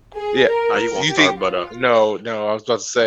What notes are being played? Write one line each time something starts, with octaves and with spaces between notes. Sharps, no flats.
G#4
A#4
A#4
G4
F4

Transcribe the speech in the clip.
Yeah. No, he won't You start, think- but uh, No, no, I was about to say